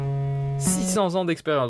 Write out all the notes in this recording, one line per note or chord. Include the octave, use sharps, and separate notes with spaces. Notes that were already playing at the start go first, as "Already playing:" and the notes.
Already playing: C#3
F#3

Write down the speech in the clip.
600 ans d'expérience.